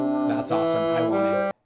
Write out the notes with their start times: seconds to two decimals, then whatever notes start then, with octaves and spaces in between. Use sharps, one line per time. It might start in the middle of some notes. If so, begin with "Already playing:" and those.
Already playing: C3 D4
0.50 E3 E4
1.12 G3
1.33 C5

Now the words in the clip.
that's awesome. I want in